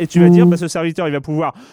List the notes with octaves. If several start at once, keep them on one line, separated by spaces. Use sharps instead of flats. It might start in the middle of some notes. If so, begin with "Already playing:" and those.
F3